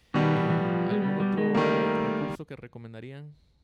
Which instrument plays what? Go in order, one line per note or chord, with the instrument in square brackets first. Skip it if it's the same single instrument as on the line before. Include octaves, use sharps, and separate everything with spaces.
[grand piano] B2 G3 B3 [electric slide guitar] D#3
[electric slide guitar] E3
E3
F3
G#3
G3
G3
G#3
[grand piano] D#3 G3 A#3 [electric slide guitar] A3